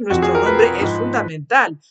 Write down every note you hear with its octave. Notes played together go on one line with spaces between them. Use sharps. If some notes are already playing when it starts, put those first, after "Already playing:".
F2 F3 F#4
G#4
A#4
B4
G#2 F3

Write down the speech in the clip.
nuestro nombre es fundamental